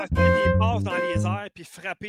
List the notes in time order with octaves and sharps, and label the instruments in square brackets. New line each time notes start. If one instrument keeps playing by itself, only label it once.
[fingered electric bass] E2
[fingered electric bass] F2 [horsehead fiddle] C5
[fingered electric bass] F2
F#2
G2
[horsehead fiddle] C5
[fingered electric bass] G#2